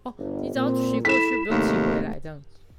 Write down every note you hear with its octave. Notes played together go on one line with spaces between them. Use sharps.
G1
A#2 C4
E4 A4 B6 E7
G1 D#2 G#2 C3 A3